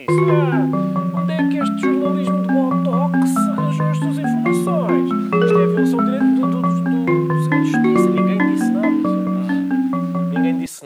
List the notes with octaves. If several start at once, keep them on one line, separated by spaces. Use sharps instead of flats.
D#3 F4
F#4
D#3 F4
C4
F#3
F3
F3
C#4
G#3
C4 F#4
F#3
F#3
C4
F3
F3
C4
G#3
D#3
D#3
C#4
A#3
F3 F4
F3
C4 F4
G#3
F3 G#4
A#4
G#4
F3
C4
G#3
C4
F3
F3
C4
D#3 F4
D#3
C#4 D#4
A#3
F#4
F#3 F4
F#3
C#4 D#4
A#3
C#4 D#4
F#3
F#3
C#4
C4
F3
F3
C4